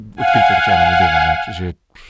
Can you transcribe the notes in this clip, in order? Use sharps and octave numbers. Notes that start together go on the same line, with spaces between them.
F5 F#5 G#5